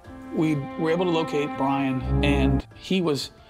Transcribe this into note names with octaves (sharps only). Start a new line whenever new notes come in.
C4
C2 C#3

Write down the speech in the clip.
We were able to locate Brian, and he was